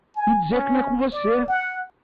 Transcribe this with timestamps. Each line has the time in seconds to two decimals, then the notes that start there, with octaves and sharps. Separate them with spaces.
0.16 G#5
0.51 C#4
1.13 D5
1.48 F#5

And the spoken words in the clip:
e dizer que não é com você.